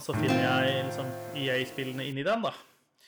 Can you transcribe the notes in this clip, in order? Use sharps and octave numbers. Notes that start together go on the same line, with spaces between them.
A2 D#3
C4 F4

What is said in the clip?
så finner jeg liksom EA-spillene inni den, da.